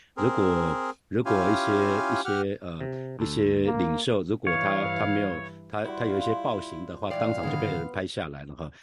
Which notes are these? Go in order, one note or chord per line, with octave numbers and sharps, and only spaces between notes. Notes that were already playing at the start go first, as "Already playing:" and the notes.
C4 G#4 A#4
C#4 E4 F4 G4 F5 G#5
G4 F#5 F6
C3
D2 A4
A#3
G2 E3 C#5 F5
G3 E4 F#4 C5
F4 F5 C6
G#2 E3 D5 F5 G5
G#2 B2 D3 D#3 F#3 G#3 B3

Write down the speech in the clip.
如果如果一些一些呃一些领袖，如果他他没有他他有一些暴行的话，当场就被人拍下来了哈。